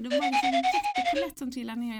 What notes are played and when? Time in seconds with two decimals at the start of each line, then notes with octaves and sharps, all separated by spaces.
0.11 D5
0.21 F#5
0.32 G#5
0.43 F#5
0.52 F5
0.63 F#5
0.73 G#5
0.83 G#5
0.95 F#5
1.05 F5
1.15 C#5